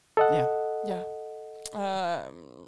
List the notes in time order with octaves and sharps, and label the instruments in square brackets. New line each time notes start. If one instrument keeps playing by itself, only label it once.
[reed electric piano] A4 D#5 F#5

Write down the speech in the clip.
jah, jah.